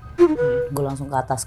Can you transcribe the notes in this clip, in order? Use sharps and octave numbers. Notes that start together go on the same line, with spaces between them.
F4
D#4
B4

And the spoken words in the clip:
Hmm. gue langsung ke atas.